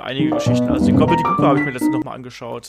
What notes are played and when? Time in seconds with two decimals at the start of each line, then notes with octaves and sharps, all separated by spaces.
0.19 D#3
0.32 D5
0.46 B2
0.69 D#2
0.81 G1
0.94 E1
1.08 A#5
1.25 D6
1.38 D3
1.57 B6
1.81 D#4